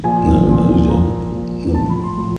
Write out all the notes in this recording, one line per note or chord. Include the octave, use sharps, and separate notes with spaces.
A#2 F3 G#5
A#2 F3
A#2 F3 A#5
A#2 F3
A2 F3 A5
B5
C6
A2 F3